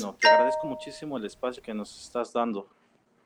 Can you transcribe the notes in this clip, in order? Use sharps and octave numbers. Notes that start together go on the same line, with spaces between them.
D#5 A#5 G6 A#6 C7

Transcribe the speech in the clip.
Bueno, te agradezco muchísimo el espacio que nos estás dando.